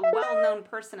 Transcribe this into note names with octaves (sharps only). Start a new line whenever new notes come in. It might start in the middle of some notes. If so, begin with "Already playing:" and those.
E5
A4
D#5